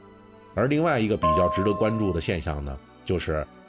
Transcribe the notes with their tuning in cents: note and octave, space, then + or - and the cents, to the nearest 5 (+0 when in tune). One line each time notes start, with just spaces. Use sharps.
C5 +20 D#5 +0 C6 +15